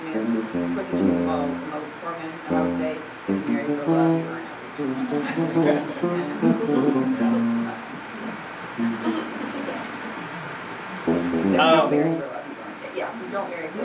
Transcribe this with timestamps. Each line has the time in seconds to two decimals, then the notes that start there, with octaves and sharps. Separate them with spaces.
0.14 A2
0.24 A#2
0.34 A2
0.54 F2
0.92 F2
1.00 G2
1.08 F2
2.50 F2
3.28 G2
3.48 A#2
3.67 D3
3.87 E3
4.79 D3
4.85 C3
5.12 D3
5.37 E3
5.55 E3
5.63 D3
6.03 F3
6.42 E3
6.68 D3
6.76 C3
6.84 D3
6.94 C3
7.20 A#2
8.78 A#2
11.07 E2
11.13 F2
11.33 E2
11.43 G2
11.52 F2
11.72 E3
11.91 D3
12.03 E3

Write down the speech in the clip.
man as quick as you can fall in love with a poor man, and I would say if you marry for love, you earn everything. And Yeah. if you Um, don't marry for love, you earn, yeah, if you don't marry for